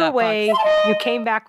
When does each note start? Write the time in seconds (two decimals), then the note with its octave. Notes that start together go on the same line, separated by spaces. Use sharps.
0.48 E5
0.53 C6
0.59 A5
0.64 D#5